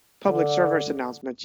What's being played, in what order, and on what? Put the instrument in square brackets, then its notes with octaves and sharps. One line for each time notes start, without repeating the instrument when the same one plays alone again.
[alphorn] D3